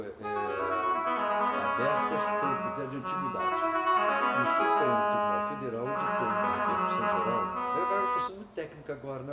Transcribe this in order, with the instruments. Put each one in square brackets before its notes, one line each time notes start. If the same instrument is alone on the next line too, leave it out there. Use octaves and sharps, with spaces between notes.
[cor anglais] G#4
F#4
C#4
E4
F#4
F#4
E4
B3
G#3
G#3
B3
C#4
C#4
G#3
B3
G#3
G#3
F#3
F#3
F#3
F#4
E4
E4
F#4
F#4
G#3
C#4
B3
C#4
E4
G#4
G#3
G#3
F#3
G#3
F#3
G#3
B3
G#3
F#3
F#3
F#3
G#3
F#3
F#3
B3